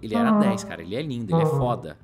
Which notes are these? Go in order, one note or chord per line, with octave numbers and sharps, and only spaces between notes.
A#3
A3
G#3
G3
E3
D#3
C#3
B2